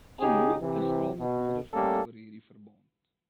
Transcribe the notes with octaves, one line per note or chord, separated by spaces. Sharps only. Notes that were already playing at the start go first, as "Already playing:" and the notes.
G#1 C#3 D#4 G4 G#4
C3 E3
B2
G3 A3 A#3 C#4 A4